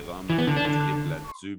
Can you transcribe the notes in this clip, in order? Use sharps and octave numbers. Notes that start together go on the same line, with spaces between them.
E3
B3
D3
D4
D3